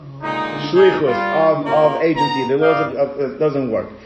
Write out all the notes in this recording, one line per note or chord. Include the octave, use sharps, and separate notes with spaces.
A#2 D3 G#3 D#4
D#4 G#4
G3 F4
A#3 C#4 F4 A#4
B3 A#5
G4 D5 D#5 F5